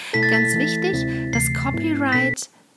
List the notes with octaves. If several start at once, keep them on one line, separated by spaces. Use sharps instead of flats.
B2 A3 E4 A4 B6
A6
B6
E3 A3 E4 A4
D2 C3 G#3 C4 E4
D2 C3 E3 A3 C7
G#2 G#3 B3 E4
B2 B3 D4 A4 B6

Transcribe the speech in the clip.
Ganz wichtig, das Copyright